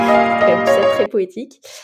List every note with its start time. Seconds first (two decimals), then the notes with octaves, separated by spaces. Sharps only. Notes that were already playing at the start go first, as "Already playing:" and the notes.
Already playing: A#2 G3 A#3 F5 G#5
0.08 D#5
0.14 F5
0.41 D#5
0.67 C#5
0.83 C#5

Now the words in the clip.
C'était quand même tout ça très poétique.